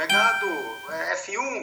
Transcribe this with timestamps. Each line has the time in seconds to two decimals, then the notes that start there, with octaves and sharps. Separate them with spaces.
0.10 G5